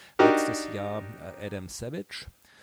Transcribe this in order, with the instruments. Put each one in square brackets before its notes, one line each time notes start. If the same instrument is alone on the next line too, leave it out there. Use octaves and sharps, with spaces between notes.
[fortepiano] D4 D#4 F#4 G4 A#4